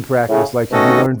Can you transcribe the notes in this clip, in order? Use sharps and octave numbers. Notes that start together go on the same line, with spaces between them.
A2 C#3
B2 D#3 A3 C#4 F#4 A4 D#5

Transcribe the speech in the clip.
practice. Like, have you learned